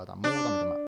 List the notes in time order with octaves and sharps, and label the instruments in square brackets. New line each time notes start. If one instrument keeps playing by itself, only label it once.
[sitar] D4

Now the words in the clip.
jotain muuta, mitä mä